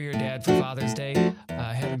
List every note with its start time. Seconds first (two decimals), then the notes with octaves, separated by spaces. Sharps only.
0.13 A2
0.47 F3 A3 D4 F#4
0.80 A2
1.15 F3 A3 D4 F#4
1.49 E2
1.82 C3 E3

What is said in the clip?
your dad for Father's Day, uh, having